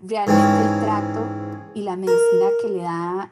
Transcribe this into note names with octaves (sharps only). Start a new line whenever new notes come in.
G#2 E3 G#3 C4 C#4
A#4